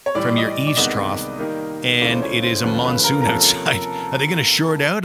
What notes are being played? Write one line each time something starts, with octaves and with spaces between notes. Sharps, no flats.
C#5
A2 E3 G3 D5
D#5
D5
D5
C2 C3 D#3 G#3 B3 D#5
D#3 G3 A#3 D#4
C#2 C#3 E3 A3 D5
C5
C#5
C5
D#2 C#3 F3 A3 C#4 B4
B4
A#4
A#4
C3 F3 A#3 C#4 A4